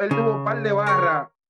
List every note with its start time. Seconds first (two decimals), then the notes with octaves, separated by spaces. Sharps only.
0.11 C#3
0.87 A#4 C#5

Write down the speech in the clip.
él tuvo un par de barras